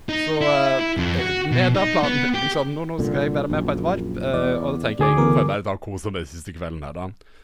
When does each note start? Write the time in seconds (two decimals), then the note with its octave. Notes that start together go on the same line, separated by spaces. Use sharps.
0.09 D#4
0.41 E4
0.80 E4
0.97 F2
1.19 F#4
1.52 B2
1.75 D#4
2.03 B3
2.34 G4
2.99 C2 A#2 D3
3.50 A#1 F#2
4.34 E2 D5
4.99 D2 D3 G#4 D6
5.16 E3 B3 A#4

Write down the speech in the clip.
Så uh, med det planen Liksom, nå, nå skal jeg være med på et varp, uh, og da tenker jeg nå får jeg bare ta og kose meg siste kvelden her, da.